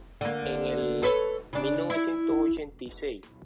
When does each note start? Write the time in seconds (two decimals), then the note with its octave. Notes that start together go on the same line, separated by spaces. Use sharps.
0.21 D3 A#3
1.03 A4 B4 C#5
1.53 C#3 D4
1.90 E4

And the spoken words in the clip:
En el 1986